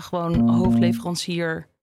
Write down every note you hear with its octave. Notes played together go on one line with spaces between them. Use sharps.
A#2
A#2